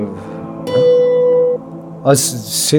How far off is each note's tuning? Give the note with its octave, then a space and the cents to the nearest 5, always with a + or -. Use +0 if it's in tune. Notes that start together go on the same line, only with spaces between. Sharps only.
B4 +5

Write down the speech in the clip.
ja. Altså,